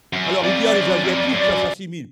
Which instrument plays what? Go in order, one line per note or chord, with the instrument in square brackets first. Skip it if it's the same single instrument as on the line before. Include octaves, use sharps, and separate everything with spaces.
[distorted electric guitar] F#2
[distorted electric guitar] F2 [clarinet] D5
[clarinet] D5
[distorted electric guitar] F#2
[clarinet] D5
[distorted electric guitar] F2
[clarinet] D5
[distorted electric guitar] F#2
[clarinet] D5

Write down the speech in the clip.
Alors il dit, ah, les Asiatiques, ça s'assimile.